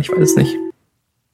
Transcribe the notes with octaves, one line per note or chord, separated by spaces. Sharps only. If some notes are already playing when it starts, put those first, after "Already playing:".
F#4
E4
D#4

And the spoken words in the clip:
Ich weiß es nicht.